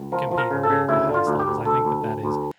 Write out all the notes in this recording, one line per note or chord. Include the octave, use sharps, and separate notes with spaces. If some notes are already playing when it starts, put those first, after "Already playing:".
Already playing: C#2
F3 A#4
F3
A#4
C#3
A4
C#3
D2 E4
D3
F4
D2
G4
D2
D2 A4
D2
D2
D2